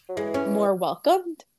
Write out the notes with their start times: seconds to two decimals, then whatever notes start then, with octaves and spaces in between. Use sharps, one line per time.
0.09 F#3
0.17 E3 G#3
0.34 C#4